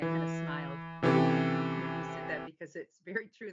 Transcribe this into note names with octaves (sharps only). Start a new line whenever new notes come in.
E3
C3 E3 C#4 G4 A4